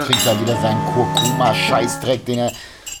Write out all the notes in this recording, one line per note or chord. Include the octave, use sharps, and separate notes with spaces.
F#2 G#3
D#3 A5
C#4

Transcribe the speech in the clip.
trinkt da wieder seinen Kurkuma-Scheißdreck, den er.